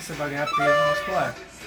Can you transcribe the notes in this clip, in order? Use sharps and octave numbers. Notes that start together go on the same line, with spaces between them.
E6
D6
F5
D5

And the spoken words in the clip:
você vai ganhar peso muscular.